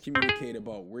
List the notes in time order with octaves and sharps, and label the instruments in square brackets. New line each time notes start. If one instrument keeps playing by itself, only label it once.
[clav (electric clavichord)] C4
G4
G#4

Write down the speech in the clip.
communicate about where